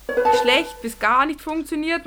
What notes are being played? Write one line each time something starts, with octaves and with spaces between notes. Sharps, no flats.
C#5
B4
A5
B4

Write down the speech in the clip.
schlecht bis gar nicht funktioniert.